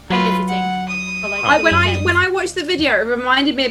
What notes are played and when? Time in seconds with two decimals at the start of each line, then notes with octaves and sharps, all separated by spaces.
0.10 F#3 F4 B4
0.48 F#5
0.88 D#6
1.72 F#2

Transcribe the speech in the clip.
I'm visiting. For like I, the when I when I watched the video, it reminded me a